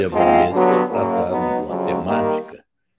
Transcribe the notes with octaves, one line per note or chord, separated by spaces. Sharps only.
G#2 F3 G#3 C4 F4
G2 D3 F#3 B3
F#2 C#3 F#3 A#3
B2 F#3 B3 D#4
F2 C#3 F#3
D#3 G3 A#3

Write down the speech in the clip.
e a Vanessa trataram de uma temática